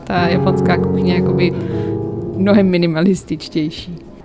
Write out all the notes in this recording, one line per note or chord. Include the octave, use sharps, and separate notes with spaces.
F#2 G4
C#3 G#4
F#3 A4
F#2 A#4
F#3 A4
F#2 G#4
F#3 A#4
C#3 B4
F3 B4
A2 A#4
A2 G#4
A2 G4
F3
F3
A2
F3